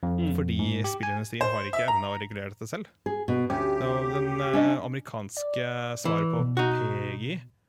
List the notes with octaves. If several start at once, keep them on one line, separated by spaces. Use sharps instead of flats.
F2
G#2
G4
G#5
C5
E5
A#5
G#4
B2
D2 C#4 G4
C#4 D4 D#5
D5
E3
B2
D#4 F#4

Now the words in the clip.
Mm. Fordi spillindustrien har ikke evna å regulere dette selv. Det var den eh, amerikanske svaret på PGI,